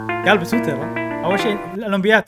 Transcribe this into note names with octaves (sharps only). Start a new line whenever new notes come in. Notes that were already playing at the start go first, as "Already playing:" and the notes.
Already playing: A2
F4
A#3
A#2 E4
A#2
E4
D4
G4
E3 F4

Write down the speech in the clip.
قال بتويتر؟ أول شيء الاولمبياد